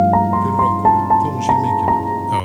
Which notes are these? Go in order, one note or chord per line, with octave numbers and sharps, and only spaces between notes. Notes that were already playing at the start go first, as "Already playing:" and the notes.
Already playing: G2 F3 A3 F5
A#5
C6
C6
A5
A5
A#5
A#5